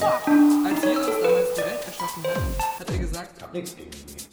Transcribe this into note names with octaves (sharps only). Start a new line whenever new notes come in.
D#5
D4
D#4
C#5
E6
A4
B4
D5
B5
C5
A5